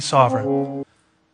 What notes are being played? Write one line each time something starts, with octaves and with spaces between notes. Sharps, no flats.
B3
C4
C#3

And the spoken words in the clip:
sovereign,